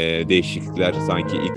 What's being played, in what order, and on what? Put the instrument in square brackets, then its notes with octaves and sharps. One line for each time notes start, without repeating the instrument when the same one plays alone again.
[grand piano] G#2
D#3
G#2 G#4
D#3 A#4
A2 C5
B4
A#4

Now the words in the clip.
değişiklikler sanki ilk